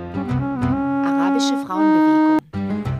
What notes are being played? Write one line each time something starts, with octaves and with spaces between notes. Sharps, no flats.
C#4
B3
C#4
B3
C#4
D#4